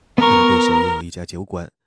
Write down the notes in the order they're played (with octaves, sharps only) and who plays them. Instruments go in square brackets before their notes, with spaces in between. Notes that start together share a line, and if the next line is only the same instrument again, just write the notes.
[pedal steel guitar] B3 C#6 [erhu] A#4